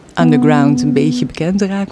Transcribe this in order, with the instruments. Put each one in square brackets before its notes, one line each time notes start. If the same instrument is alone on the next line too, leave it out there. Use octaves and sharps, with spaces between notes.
[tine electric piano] B3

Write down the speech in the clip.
underground een beetje bekend raken.